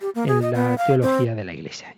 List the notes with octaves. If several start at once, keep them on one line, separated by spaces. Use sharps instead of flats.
G4
A#3
G#4
D#5
B3
F5
C4